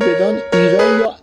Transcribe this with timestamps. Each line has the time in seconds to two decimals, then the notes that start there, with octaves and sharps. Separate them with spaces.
0.01 A#4 C#5
0.52 A#4 C#5
0.79 G#4 B4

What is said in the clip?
بدان ایران یا